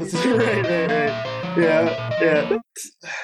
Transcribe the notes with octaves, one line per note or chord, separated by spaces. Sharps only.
A#3 B4
A#2
C#5
A#2
D#5
F3
A#3 F5
A#2 E5
A#2 C5
F3 C#5
A#3 D5
A#2
E5
A#2
D#5
F3
A#3 C#5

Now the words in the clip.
Right, right, right. Yeah, yeah,